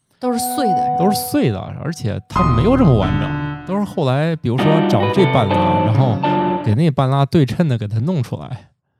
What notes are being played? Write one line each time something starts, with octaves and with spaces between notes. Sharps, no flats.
B3 F#5
D#1 B2 C6 D#6
D3
G3 D4 D#4 F4 F#4
F#4 B4
C3 A4
E2 F#3 D4 D#4 C5 A5
C#3
F#2 F#3 D4 F4 D5 A5